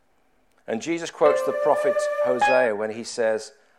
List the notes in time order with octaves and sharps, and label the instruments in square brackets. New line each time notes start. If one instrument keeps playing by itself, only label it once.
[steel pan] C5 [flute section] D5
[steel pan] G#5